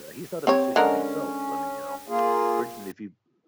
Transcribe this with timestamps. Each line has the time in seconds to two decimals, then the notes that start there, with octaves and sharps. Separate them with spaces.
0.47 C4 G4 C#5
0.76 D3 G#3 C#4 A#4
2.08 A#3 F4 G#4